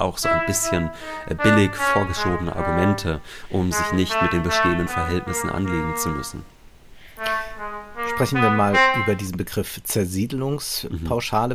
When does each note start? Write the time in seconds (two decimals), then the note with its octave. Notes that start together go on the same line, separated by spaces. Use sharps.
0.24 E4
0.62 E4
1.01 D#4
1.39 D4
1.79 C#4
2.16 G#3
2.56 G3
3.71 G#3
4.10 A3
4.49 A3
4.88 B3
5.27 A#3
5.64 A#3
7.19 A3
7.58 G#3
7.97 A#3
8.35 B3
8.73 C4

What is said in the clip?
auch so ein bisschen äh, billig vorgeschobene Argumente, um sich nicht mit den bestehenden Verhältnissen anlegen zu müssen. Sprechen wir mal über diesen Begriff Zersiedelungspauschale.